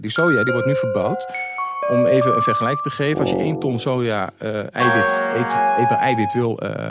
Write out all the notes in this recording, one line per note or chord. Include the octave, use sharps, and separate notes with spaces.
F6
C5
F#5
C#7
C#6
D5
D6
F#1
F#3 G#3 A#3 C#5 G5
G#5